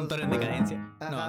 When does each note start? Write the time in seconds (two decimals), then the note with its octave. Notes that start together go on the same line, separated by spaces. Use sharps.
0.22 G2
0.31 A#2
0.41 C3
0.50 E2
0.60 G#2